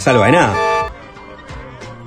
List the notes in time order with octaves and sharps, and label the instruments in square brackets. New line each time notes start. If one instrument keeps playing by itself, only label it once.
[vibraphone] A5 D6
[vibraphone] G#4 A#4 E5 [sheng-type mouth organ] A5 D6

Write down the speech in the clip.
salva de nada.